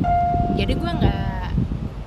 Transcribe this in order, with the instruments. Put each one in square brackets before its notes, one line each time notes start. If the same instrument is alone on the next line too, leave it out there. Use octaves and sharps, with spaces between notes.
[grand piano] F5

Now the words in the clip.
jadi gue nggak